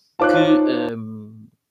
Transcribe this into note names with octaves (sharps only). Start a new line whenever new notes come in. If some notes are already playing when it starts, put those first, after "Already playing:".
D#4 F4 C5 C#5 A5 D6 F#6